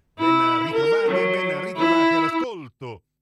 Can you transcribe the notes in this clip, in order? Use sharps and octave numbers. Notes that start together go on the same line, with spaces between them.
E4
A#4
F#3
E4